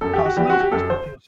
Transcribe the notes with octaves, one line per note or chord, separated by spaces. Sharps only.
F#2 A4
G4
F#4
E3 G3 G4
F#4
G4
F#2 A4
C5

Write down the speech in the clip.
tās ir liels perspektīvas.